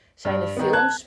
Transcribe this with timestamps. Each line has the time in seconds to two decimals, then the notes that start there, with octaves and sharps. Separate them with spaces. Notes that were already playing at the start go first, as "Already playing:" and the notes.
0.25 G2
0.57 D#3 B3
0.73 A5 F#6 G#6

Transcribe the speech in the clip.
zijn de films